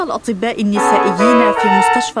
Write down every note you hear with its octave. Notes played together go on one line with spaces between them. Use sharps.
B3 C#4 G#4 A4
E4 B4 C#5 D#5
A4 A#4 F#5 A5 A#5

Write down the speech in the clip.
الأطباء النسائيين في مستشفى